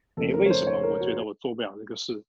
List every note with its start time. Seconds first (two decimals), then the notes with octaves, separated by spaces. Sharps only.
0.17 F2 C#3 A3 A4
0.34 A#4
0.46 C#5
0.50 C5
0.67 C#5
0.83 A#4
1.00 F#4